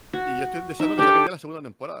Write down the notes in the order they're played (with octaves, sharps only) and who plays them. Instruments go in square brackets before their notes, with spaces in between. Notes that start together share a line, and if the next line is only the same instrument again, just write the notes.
[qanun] F#4
D#4 E5
[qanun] D4 A4 [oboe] G4